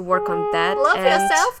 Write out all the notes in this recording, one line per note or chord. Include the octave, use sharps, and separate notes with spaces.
G#4
G5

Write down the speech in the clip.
work on that. Love yourself,